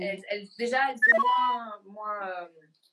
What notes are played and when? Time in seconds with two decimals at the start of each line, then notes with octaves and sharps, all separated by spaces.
1.02 A6
1.08 A#6
1.13 E5
1.19 C#6
1.24 B5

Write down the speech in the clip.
Elles, elles- déjà, elles sont moins, moins, euh,